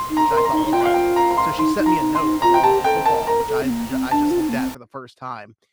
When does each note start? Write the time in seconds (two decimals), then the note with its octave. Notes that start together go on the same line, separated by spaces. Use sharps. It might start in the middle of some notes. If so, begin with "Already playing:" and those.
Already playing: C6
0.10 D#4
0.17 A#5
0.30 A#4
0.37 C6
0.45 A#5
0.52 D#4
0.66 D#4
0.73 F4 G5
0.85 F5
0.94 G5
1.16 A#5
1.31 A#5
1.37 C6
1.58 D#4 C6
1.79 D#4
1.86 A#5
2.01 D#4
2.15 C6
2.22 D#4
2.42 F4 A#5
2.54 G5
2.63 G4 A5
2.84 A4 G5
3.05 A#4 A5
3.26 A#4 A#5
3.48 A4
3.63 C4
3.70 A#3
3.90 C4
4.11 D4 A5
4.31 F4
4.40 D#4
4.49 A#3
4.58 C4